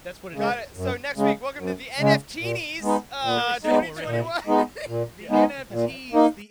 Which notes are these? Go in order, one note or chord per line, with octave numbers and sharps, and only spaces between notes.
C#3 G#3
F#2
C#3 G#3
F#2
C#3 G#3
A#2
G#3 B3 D#4
A#2
G#3 B3 D#4
A#2
G#3 B3 D#4
A#2
G#3 B3 D#4
A#2
A#3 D#4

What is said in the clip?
That's what it is. Got it. So next week, welcome to the NFTies uh, It's really simple, 2021. The Yeah. NFTs, the